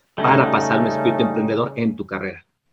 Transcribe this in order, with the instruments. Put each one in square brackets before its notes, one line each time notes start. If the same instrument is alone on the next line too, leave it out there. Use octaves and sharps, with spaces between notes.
[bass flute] C#3 [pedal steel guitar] G3 C#4 D#4 [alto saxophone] A3